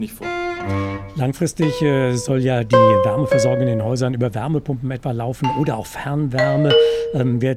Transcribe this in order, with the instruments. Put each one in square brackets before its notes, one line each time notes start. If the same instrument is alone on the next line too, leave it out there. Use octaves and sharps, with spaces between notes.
[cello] F4
G2
[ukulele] B4
C5
C#5
[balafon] A5
D#5
A#4